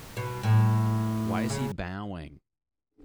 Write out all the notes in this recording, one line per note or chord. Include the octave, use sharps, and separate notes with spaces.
B2
A2
C#3